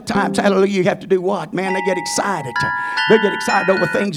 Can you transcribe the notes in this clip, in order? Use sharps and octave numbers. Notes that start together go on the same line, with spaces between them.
G3 C4
G#5 A#5 B6
B5 F6 G#6 A6
A5 F#6 A6 B6 F7 G7
F6 A#6 D#7
F#6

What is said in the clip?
times, hallelujah, you have to do what? Man, they get excited. They get excited over things